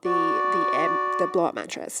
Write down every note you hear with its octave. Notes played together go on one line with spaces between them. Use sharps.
F#4 D5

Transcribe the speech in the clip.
the the um, the blow up mattress.